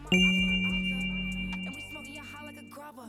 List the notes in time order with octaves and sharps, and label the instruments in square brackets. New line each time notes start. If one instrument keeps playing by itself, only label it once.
[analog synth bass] F#3 [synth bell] D7 F7